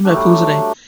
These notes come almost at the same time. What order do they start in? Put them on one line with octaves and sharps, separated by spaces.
D4 A3 F#3 G3